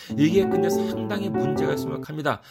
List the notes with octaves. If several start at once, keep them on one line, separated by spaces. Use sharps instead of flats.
A2
A2
F#4
F#3 G4
A3
A2
A2
F#3 F#4
F#4
C3 G4
A4
C3